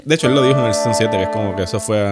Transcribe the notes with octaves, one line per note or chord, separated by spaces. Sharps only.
A3 D4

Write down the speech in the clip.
De hecho, él lo dijo en el season 7, que es como que eso fue